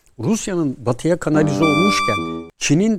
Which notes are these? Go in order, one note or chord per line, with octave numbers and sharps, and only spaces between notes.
G2
D6
E2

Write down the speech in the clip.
Rusya'nın batıya kanalize olmuşken Çin'in